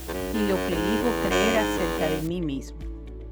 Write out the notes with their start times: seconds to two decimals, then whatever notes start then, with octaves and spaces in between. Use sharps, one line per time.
0.08 E2
0.13 F#2
0.33 G#2
0.54 F#2
0.70 F#2
0.75 G#2
1.02 E2
1.30 F#2
1.57 G#2
1.78 E2
1.98 F#2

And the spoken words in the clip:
y lo que elijo creer acerca de mí mismo.